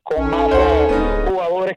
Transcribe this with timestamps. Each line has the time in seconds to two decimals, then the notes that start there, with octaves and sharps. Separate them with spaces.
0.17 A#1 C#4 D#4 A4
0.51 D2 C5 F#5
0.89 D1 G#3 B3 C#4 D#4